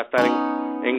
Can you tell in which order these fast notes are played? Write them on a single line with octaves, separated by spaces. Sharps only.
C#4 D#4 B3